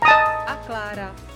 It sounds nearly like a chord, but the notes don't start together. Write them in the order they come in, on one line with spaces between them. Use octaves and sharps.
A#5 D#6 A5 D#5